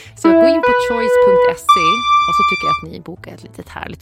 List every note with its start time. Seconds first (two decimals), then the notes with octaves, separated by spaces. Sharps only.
0.24 E4
0.63 B4
1.69 D6